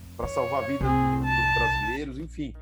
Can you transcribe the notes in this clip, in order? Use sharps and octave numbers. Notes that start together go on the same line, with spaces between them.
D#3 C#5
C2 C4 G#4
A5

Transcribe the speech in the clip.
Para salvar a vida do, dos brasileiros, enfim.